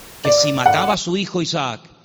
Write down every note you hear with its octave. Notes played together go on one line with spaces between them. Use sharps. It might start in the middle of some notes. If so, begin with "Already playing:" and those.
D5
F#5